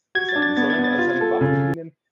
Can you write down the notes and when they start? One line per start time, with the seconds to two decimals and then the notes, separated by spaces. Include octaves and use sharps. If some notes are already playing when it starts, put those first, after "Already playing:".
0.15 F#4 G#6
0.29 A6
0.36 D4
0.42 A6
0.57 B3 A6
0.70 G#6
0.79 B3
0.84 A6
0.98 F4
1.21 A4
1.41 C#3